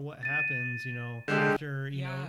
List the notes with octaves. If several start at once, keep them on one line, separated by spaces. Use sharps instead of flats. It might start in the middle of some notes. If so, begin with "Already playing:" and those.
A6 D#7
D3 G#3 G4 G#4 G6 E7